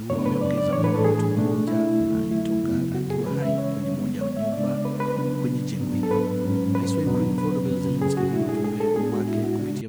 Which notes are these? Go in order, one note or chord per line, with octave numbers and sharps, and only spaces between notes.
F#2 C#3 F#3 B3 D4 C#5
B4
D5
D5
A2 E3 A3 D4 C#5
B4
A4
G#4
B2 A3 D4
E4
E2 D3 F#3 A3
E4
F#2 C#3 F#3 B3
F#4
G#4
C#3 E3 G#3 C#4 B4
E5
C#5
D3 G#3 B3
C#5
E5
C#3 G#3 B3 D4 D5
D5
B4
B4
C#3 F#3 B3 D4 B4
G#2 F#3 B3 D4
A4
B4
G#2 F#3 C#4
B4
E2 B2 F#3 B3 D4
B4
F#2 C#3 F#3 C#4
G#4
F#4
B2 G#3 D4 E4
G#4
G#4
A4
A2 G#3 B3 D4 G#4
F#4
E4
F#4
C#3 G#3 D4